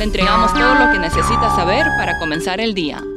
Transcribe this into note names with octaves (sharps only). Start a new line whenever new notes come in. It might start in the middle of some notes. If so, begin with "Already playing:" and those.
F#3 D#6
D4 G6
C#2 D6
G#6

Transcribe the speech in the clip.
Le entregamos todo lo que necesita saber para comenzar el día.